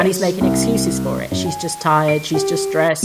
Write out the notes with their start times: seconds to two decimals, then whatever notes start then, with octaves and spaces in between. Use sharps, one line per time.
0.03 F#3
0.41 C2
1.31 F#2
1.46 G#5
2.08 D7
2.34 G4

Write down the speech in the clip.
and he's making excuses for it. She's just tired. She's just stressed.